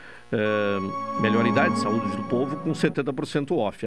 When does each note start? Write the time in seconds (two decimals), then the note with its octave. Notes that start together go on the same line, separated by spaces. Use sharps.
0.45 A2 C#4 C#6
1.18 G#3 A#3
2.23 E3 F#3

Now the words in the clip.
É, melhor idade, saúde do povo, com 70% off.